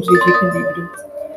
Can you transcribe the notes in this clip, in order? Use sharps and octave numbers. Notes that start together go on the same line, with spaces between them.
D#6
A6
C6
A6
D#6